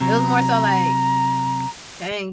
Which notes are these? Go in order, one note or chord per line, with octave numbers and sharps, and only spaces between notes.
C3 F#3 A#5